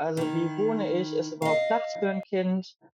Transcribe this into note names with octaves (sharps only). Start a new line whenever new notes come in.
D#3 E4
D#5 F5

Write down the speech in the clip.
Also wie wohne ich? Ist überhaupt Platz für ein Kind?